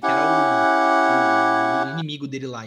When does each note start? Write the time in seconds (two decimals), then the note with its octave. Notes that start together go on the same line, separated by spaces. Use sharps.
0.03 C#4 E4 G4 F#5